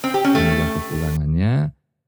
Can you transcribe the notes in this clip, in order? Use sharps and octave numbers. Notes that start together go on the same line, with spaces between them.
C4
G4
C#4
A3